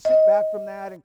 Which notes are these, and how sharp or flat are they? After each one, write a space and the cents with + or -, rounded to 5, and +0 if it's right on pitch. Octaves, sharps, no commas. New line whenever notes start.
D#5 +15